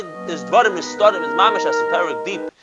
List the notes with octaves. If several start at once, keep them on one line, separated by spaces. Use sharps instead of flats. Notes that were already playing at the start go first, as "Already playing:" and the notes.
Already playing: D#5
B2 F#3 A#3 C#4
D#2 C#3 G#3 B3 D#4 B4
F#4
G#4
B4
D#2 C#3 G#3 B3 D#4 A#4
D#2 D#3 G#3 D#4
D#2 D#3 G#3 D#4
D#3 G#3 D#4 B4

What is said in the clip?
Is dvarim is esoteric, deep,